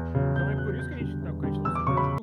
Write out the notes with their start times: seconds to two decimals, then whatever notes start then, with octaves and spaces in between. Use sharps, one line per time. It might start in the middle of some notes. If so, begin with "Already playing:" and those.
Already playing: E2
0.15 C#3 F#3
0.36 E2 G6
0.58 C#3 F#3 F#6
0.79 E2 G6
1.00 D3 G3
1.22 E2
1.43 D3 G3
1.65 E2 E6
1.75 D6
1.87 C#3 F#3 C#6
1.97 B5